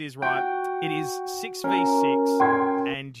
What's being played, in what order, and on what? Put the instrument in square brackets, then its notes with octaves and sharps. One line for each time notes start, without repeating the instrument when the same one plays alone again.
[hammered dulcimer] F#4 [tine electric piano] G5
[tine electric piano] C#4 [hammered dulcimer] A#4
[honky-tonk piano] G5 C6 G#6